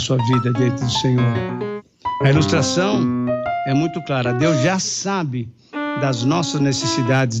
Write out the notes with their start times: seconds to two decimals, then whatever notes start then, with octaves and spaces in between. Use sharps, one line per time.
0.19 A#5
0.33 E6
0.55 C#4
0.81 C#2
0.95 A5
1.18 A#2
1.35 F#3
1.49 B2
1.61 G#3
2.05 B5
2.20 C#3
2.35 G2
2.56 C4
2.93 B2
3.27 D#5
3.46 F5
4.25 F#4
4.41 D#4
5.73 D4
6.17 C#4
6.80 E4